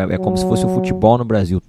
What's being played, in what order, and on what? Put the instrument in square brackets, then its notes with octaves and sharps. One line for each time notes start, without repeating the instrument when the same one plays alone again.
[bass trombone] F#3